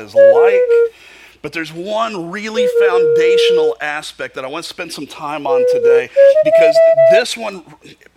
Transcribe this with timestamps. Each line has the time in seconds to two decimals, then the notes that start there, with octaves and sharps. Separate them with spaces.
0.16 C#5
0.33 A#4
0.51 B4
0.67 A#4
2.56 B4
2.73 A#4
2.91 A#4
5.48 B4
5.81 A#4
6.16 C#5
6.33 D#5
6.44 D#5
6.51 E5
6.74 E5
6.96 E5